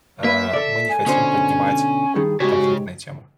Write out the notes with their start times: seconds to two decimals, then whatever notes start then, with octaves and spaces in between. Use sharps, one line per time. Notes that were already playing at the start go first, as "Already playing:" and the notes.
0.24 A#3 B4 E5
0.53 A4 D5
0.89 G#5
1.07 B2 D3 C#4 C5
2.15 G2 D#3 G#4
2.40 G#2 C#3 F#4 G4 C#5